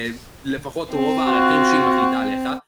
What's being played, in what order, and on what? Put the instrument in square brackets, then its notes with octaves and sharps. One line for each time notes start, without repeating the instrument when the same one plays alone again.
[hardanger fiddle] C4
[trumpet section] F4 F#4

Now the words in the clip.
בלפחות רוב הערכים שהיא מחליטה עליך